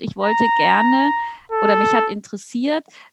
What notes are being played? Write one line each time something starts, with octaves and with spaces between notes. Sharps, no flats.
A#5
A4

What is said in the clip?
Ich wollte gerne oder mich hat interessiert,